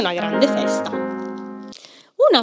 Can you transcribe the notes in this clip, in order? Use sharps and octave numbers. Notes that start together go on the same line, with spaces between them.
G#3
C4 D#4 A#4
G#3
C4 D#4 A#4
G#2
F#3 C4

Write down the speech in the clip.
una grande festa. Una